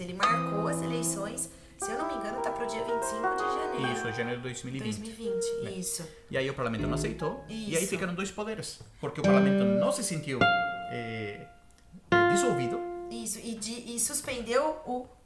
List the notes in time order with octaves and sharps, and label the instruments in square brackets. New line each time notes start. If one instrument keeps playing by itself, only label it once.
[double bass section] E3 C4 [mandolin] D#6
[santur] G4
E4
A#4
A#4
C5
F#4
G#4
G5
[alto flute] A#4
[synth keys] A#1 D#3 D4 F#4 G#4 E5
C#5 G#5 G#6
[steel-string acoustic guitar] G3
[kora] F5
F4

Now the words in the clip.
Ele marcou as eleições, se eu não me engano, tá pro dia 25 de janeiro. Isso, janeiro de 2020. 2020, Né? isso. E aí o parlamento não aceitou. E aí Isso. ficaram dois poderes. Porque o parlamento não se sentiu eh, eh, dissolvido Isso, e, de- e suspendeu o.